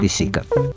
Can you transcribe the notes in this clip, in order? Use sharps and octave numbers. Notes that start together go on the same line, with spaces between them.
G#2 G3
A#4
C#3 B4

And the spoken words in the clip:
Di Sica.